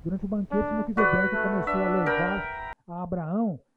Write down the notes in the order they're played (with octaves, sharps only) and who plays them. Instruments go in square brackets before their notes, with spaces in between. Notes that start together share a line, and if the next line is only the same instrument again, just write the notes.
[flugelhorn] D4
[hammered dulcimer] F#4 B4 [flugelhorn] D5
[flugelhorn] A3
[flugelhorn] D4 [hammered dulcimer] E5
[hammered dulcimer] A#4 G5 B5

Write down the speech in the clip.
Durante o banquete, Melquisedeque começou a louvar a Abraão